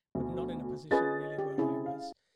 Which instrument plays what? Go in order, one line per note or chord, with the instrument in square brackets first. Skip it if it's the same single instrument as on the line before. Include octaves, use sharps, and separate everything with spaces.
[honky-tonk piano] D2 B2
[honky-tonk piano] C#4 D#5 A6 [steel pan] F4 G#4 B4
[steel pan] G4
[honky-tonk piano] C3 [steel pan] C#4 E4 G#4
[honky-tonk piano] F5